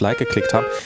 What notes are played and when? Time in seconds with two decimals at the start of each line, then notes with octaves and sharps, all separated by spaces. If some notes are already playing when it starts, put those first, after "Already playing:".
0.09 A#4
0.23 A#4
0.39 C5
0.54 G#4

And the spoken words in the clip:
Like geklickt haben.